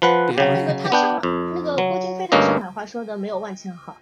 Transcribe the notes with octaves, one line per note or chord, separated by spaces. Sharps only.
F3 B4 F#5
C#3 F#3
B3 D4 G5
F2
F#3
D2 G2 A#3 C#4 D#5